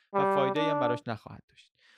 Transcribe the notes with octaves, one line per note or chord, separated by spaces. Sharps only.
G3
D4